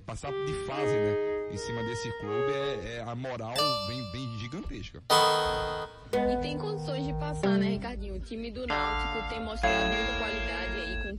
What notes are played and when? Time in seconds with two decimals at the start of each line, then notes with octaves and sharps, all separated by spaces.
0.24 G4
0.71 D#4 G#4
1.56 A#4
2.25 G#4 C#5
3.56 D5 A5
5.10 D#3 B3 A4 C6 C#6
6.13 G#3 B3
6.39 D#3
7.43 C3 G3
8.70 D3 F5
9.63 F#2 A2 F#3 F5 G#6 E7
9.92 A#3